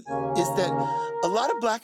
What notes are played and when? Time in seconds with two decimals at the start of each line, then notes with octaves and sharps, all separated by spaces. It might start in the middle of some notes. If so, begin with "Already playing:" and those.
0.07 D#2 C#3 A#3 C#4 G#5
0.39 A#5
0.69 A#4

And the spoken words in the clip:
is that a lot of black